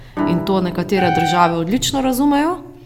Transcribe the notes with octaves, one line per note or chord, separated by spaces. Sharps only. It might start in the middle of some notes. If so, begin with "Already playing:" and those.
G2 E3 A#4
F#5 G5